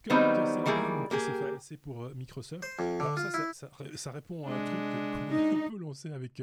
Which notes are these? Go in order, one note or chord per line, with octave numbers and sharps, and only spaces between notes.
D#3 F#3 G3 B3 C4 D#4
D#3 E3 G3 A#3 G#4
A#3 G4 G#4
C5
F2
D3
F4
E4
C3 G#3 D4
D#4